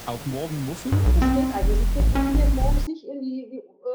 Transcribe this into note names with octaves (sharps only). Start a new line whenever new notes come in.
G2
B1
C4
F1
A1
C#4
G#1
D1